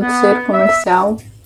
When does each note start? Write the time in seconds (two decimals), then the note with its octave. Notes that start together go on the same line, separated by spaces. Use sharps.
0.02 B3
0.53 E5